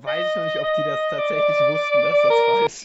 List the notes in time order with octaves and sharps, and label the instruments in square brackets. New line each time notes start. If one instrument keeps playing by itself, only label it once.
[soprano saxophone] D#5
D#5
D5
A#4